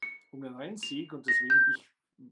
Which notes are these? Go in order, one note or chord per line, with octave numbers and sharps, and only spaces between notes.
C#7
F7
A#6
G6